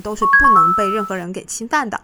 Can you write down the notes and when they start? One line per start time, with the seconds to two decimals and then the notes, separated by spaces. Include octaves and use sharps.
0.22 C#6
0.33 G#6
0.44 C#6
0.55 E6